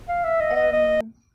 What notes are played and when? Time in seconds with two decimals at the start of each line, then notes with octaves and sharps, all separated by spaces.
0.09 F5
0.24 E5
0.40 D#5
0.56 D#5
0.72 D#5